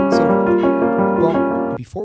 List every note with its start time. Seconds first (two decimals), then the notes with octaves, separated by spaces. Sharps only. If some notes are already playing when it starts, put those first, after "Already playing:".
Already playing: G3 C#4
0.12 A#3
0.29 G3
0.46 F4
0.63 C#4
0.82 A#3
0.98 G3
1.16 F4
1.34 C#4
1.51 A#3